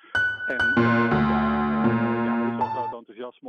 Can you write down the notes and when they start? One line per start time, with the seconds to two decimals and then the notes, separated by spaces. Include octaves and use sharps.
0.15 F#6
0.60 F#6
0.77 A#2
1.11 D2
1.84 A#2
2.61 A5